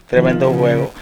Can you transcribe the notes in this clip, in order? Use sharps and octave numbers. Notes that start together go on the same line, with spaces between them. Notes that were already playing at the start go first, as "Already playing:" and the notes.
D#3 F3
C#3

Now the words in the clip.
Tremendo juego.